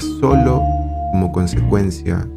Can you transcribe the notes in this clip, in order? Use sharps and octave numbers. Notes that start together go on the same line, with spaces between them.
D#4
D2 F5
A#1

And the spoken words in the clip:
solo como consecuencia